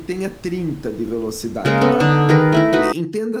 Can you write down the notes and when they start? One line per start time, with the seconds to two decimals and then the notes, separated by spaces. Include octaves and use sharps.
1.65 C#3 G#3 A#3 A#4
1.81 B3 C#4 A4
2.00 D3 D4 D#4 A5
2.29 D#3 G#4 A#4 B4
2.52 A3 E4 A#4
2.73 D#4 F#4 B4